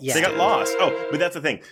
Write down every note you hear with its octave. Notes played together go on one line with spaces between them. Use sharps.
E4 A#4 C5 F5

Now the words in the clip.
yeah. They got did. lost. Oh, but that's the thing.